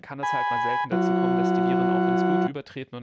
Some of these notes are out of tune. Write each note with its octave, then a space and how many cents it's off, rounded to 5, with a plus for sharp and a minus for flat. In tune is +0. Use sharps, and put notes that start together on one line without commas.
G#5 +0 B5 +0
F#3 +0 F4 -45 F#5 +0